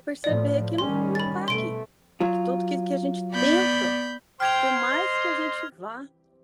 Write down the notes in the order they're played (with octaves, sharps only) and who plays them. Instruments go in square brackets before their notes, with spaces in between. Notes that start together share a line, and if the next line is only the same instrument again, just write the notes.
[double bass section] A2 F3 [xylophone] D5
[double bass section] D#3 G3 C#4 [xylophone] C6
[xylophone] B5 A6
[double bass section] B2 A3 [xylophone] C6 D7
[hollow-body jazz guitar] F#3 F4
[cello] B3 D5 [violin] B5 G6
[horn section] C5 C6 [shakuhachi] G5 [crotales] F6 G#6 F7
[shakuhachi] D#5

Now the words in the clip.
perceber que não, não tá aqui. Que tudo que, que a gente tenta, por mais que a gente vá,